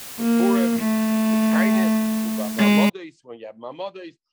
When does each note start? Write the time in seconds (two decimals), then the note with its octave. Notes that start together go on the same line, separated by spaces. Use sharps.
0.19 A#3
0.79 A3
2.59 G#3